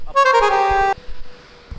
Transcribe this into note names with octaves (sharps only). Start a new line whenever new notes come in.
C#5
C5
A#4
G#4
G4